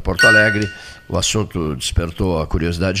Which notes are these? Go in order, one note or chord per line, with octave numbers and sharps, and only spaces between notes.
F#6 A#6 F7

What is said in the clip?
Porto Alegre, o assunto despertou a curiosidade